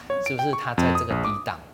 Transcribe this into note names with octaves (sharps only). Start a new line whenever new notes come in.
C#5
D7
G5
C#6
F2
D#6
A#1
D6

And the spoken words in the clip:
是不是它在这个低档